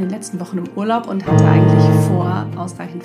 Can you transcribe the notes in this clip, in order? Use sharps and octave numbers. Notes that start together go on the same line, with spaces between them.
A2 D#3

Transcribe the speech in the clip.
den letzten Wochen im Urlaub und hatte eigentlich vor, ausreichend